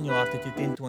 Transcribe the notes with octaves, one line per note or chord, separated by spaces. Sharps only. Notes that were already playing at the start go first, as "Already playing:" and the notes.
Already playing: D2 D3 B3 E4 G4
B4
D3 B3 E4 G4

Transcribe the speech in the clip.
in jou hart, het jy teen toe